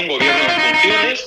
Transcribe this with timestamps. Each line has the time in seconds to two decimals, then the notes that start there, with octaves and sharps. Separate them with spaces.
0.21 D#4
0.28 F4
0.37 D#4
0.48 F4
0.58 D#4
0.74 D#4
0.90 D#4